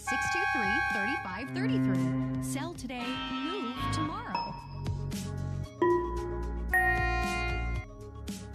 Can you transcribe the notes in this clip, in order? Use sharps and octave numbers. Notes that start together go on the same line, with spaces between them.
G5 G#5 C#6
C3
C4 D#4 G4 E6
G#1 D3 A#3 C#6
A#5
F4
F4 F#5 A#6